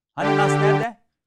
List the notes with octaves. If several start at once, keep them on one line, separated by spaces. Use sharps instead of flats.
D3 G4